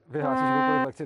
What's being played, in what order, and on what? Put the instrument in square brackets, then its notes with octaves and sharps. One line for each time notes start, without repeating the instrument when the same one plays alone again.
[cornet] C4